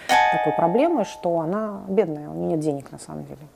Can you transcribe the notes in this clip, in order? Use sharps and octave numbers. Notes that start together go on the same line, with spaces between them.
D#5 F#5 G#5 A5